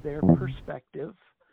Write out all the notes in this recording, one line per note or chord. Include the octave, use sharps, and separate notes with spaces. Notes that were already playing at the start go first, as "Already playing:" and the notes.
F#2
E2
C3